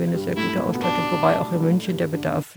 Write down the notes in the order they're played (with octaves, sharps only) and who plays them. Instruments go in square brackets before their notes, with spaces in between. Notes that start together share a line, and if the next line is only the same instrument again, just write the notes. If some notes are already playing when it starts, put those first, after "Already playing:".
Already playing: [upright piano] C3
G2 G3
[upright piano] A2 A3 [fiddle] E4
[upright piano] B3
A3
B2 B3
[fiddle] D4
[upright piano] G3
A2 A3
G2 G3
D3 D4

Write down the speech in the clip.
wir eine sehr gute Ausstattung, wobei auch in München der Bedarf